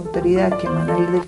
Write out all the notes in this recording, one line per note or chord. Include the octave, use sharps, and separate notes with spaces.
A4
G4
A2 F3 F4
F4
D5
C5
A4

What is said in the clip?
autoridad que emana del